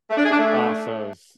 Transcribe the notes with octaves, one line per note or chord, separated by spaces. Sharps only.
A3
D4
G#4
D4
A3